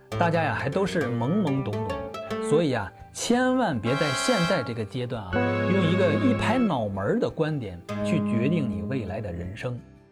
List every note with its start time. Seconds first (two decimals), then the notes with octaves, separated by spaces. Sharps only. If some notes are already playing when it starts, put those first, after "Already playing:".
0.12 A2
0.34 A2
0.59 F2
0.72 F#2
1.01 A#2
1.47 G3
1.73 A3
1.90 C#4
2.14 E5
2.31 A3
3.86 C#4 C5 E5 G5
5.33 G#2 F3 G#3 B3 C#5 C#6 E6 F#6
7.89 G#2 G#3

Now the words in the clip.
大家呀还都是懵懵懂懂，所以啊，千万别在现在这个阶段啊，用一个一拍脑门的观点去决定你未来的人生，